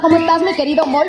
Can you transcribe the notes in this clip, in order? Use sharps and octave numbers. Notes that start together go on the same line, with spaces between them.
E4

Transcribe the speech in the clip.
¿Cómo estás, mi querido Moy?